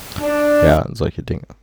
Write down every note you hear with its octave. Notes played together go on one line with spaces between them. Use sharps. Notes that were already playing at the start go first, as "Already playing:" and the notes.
D4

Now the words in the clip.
Ja, solche Dinge.